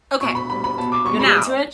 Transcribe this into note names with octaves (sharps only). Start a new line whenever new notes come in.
B2 C#6
B5
G3 B5
B5
B2 A5
D6
G3 C#6
B5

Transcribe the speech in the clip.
Okay. You now, get into it?